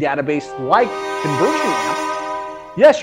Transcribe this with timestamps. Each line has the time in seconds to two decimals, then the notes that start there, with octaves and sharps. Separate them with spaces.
0.23 D#3 F3 G4
0.77 D#4 D#5 B5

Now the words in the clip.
database like Conversion Amp, yes,